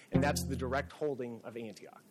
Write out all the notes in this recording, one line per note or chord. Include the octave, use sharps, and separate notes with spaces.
E2 C3 F3 C4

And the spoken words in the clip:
And that's the direct holding of Antioch.